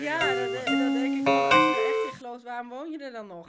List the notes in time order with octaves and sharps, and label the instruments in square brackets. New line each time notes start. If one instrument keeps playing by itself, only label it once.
[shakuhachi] G4 [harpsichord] F5
[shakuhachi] C#4 [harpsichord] F5
[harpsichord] C#3
[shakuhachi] D#4 [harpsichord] C5 F#5 D6
[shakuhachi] A4